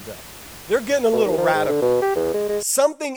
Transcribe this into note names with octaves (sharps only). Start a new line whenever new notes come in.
B2
D#2
F3
G#2
D3
B2
G4
E2
G#3
G#3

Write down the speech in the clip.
bit. They're getting a little radical. Something